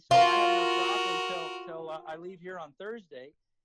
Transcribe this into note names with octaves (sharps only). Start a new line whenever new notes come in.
F4 F#4 A#4